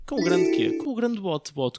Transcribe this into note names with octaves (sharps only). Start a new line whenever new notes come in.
D4 E4 F#4 G4 A4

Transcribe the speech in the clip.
Com o grande quê? Com o grande bote bote.